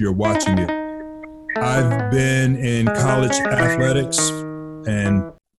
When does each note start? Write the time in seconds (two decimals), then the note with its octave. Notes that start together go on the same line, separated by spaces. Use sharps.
0.25 E4
0.35 D#4
0.46 D#4
0.57 D#4
0.69 D#4
1.56 A3
1.77 E3
1.91 C#4
1.99 B3
2.87 G#3
2.98 F#3
3.08 G#3
3.30 C#4
3.45 G#3
3.60 E3
4.18 D#3
5.06 E3